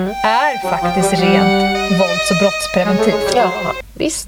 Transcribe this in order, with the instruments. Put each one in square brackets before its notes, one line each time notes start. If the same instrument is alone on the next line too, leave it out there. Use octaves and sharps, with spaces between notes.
[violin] G5
[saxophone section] F#3 [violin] G5
[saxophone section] F3
G3
[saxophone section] G3 [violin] F#5
[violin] D#5
[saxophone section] G#3 [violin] C#5
[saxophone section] A3
G#3
G3
[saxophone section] F#3 [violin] C5